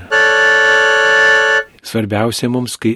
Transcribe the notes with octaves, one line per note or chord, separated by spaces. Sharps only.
A4 C#5 D5 F6 F#6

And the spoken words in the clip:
Svarbiausia mums